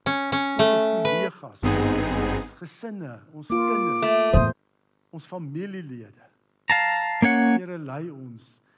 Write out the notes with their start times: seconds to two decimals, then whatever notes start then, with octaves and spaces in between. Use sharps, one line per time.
0.06 C#4
0.32 C#4
0.59 A3
1.05 B4
1.62 G#1 G2 B3 C4 D#4 G#4
3.50 A#3 F4 D6
4.02 A3
4.33 E2 A2 C5 D#6
6.70 F5 A5 A#5
7.22 A#3 C#4 C#5 F#5